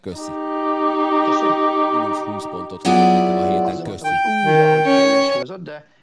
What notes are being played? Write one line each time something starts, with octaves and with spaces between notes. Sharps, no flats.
D#4 G4
F#3 B3 E4 F4 G#4 D5
G5
D#3
C#4 C#5